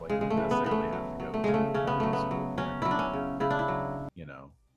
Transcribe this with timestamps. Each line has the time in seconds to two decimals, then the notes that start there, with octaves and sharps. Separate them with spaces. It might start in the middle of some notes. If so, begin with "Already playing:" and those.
Already playing: E3
0.10 C#3 G#3
0.21 G#3
0.30 A3
0.37 E3
0.51 B3
0.64 E3 B3
0.71 A3
0.93 F#3
1.20 F#3
1.34 A3
1.44 C#3 G#3
1.54 A3
1.74 C#3 C#4
1.87 B3
2.00 F#3 A3
2.13 B3
2.31 F#3
2.58 F#3 C#4
2.82 F#3 E4
2.91 D4
2.99 C#4
3.13 C#3
3.40 C#3 E4
3.51 D4
3.59 E4
3.68 F#3